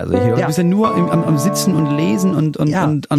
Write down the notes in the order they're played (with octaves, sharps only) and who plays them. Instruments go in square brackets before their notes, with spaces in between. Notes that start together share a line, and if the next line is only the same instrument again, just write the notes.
[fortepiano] B3
[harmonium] D3 A3 [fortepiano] C#6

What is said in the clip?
Also ich höre, Ja. Du bist ja nur im, am, am Sitzen und Lesen und und ja, und, und